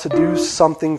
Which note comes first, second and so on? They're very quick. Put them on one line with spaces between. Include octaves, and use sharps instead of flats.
D5 F4 D#4